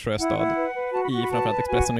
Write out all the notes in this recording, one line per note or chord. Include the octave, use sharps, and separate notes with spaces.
E4 F#5
E4
B4
B4
F#4 A5
B5
F#4 C#6
B5
B4 A5
B4
F#4 G#5